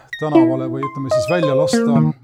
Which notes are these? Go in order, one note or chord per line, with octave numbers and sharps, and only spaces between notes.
A#6
E4
C6
D#5
D#7
C5
A#3
D#3